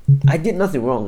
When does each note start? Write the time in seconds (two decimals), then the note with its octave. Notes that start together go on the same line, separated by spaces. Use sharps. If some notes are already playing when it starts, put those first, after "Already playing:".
0.08 C#3
0.24 C#3